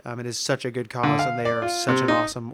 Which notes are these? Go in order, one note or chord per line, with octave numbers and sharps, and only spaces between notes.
D3
F5
D5
F4
C3
D#4